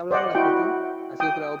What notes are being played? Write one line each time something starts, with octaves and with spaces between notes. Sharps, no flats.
C5 D5 D#5 F#5
E4 F#4 G5
G5 D#6